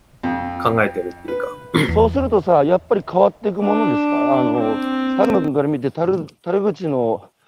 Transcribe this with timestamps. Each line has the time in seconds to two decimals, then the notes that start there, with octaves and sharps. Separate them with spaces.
0.23 F2
1.28 B4
1.89 E2
3.62 D4
4.57 C4